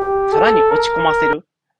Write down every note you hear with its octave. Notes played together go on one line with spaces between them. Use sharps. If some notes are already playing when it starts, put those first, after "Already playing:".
Already playing: G4
A4
A#4